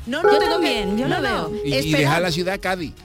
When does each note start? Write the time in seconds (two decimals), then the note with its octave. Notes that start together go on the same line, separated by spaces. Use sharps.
0.24 G#4 B4 G#5 F#6